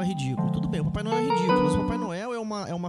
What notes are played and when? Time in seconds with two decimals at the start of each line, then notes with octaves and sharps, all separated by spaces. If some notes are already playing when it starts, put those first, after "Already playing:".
Already playing: G3 B3 G5
0.37 D3 F3 G#3
1.12 A4 A5
1.30 A#4 A#5
1.49 F#3 B3 D4 B4 B5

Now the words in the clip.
é ridículo. Tudo bem, o Papai Noel é ridículo, mas o Papai Noel é uma, é uma